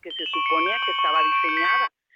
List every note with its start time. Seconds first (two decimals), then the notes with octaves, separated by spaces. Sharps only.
0.10 G7
0.19 F#7
0.26 E7
0.33 C#6 D7
0.46 C#7
0.50 C#6
0.57 D7
0.66 G6 F#7
0.82 C#6 F#7
0.95 G7
0.99 C#6
1.07 F#7
1.16 C#6 E7
1.32 C#6 D7
1.44 C#7
1.49 G6
1.57 B6
1.65 G6 C#7